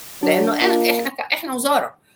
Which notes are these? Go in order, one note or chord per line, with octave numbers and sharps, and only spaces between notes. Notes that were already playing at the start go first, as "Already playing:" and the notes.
F#3 D4
A#3 F4 D#5